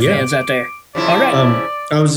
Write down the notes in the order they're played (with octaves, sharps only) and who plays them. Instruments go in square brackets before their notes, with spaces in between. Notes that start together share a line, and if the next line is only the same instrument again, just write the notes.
[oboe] D6
[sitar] C#3 F3 E4 [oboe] D5